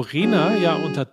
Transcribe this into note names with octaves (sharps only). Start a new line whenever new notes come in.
F#3 D4 F#4 G#4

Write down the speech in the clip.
Reyna ja unter